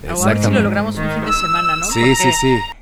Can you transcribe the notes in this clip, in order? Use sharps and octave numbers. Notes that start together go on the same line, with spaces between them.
G#2
D#3
E6
A#5